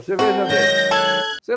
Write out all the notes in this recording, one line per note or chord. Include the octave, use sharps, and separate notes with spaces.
C4 F#4 A4 A#4
D#3 F#3 G#3 G6 A#6
A4 F#6 G#6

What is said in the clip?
você veja bem, você